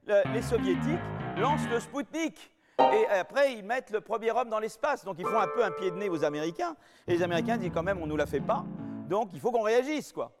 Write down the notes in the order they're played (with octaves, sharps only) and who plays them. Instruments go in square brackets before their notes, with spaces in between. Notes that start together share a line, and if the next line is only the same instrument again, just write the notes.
[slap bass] C3
C#2
C4
D#2
G#1
B1
D#3
D#2
G2
[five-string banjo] D#5 G5 A#5
[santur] A4 C5 D5
[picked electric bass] A2 D3 D#3 F3
C#3 F3 G3 A#3
D2 G2 D3 E3
B1 D3 F3 G#3
A2 A3 C#4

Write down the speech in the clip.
les soviétiques lancent le Sputnik. Et après, ils mettent le premier homme dans l'espace. Donc, ils font un peu un pied de nez aux Américains. Et les Américains disent quand même, on ne nous la fait pas. Donc, il faut qu'on réagisse, quoi.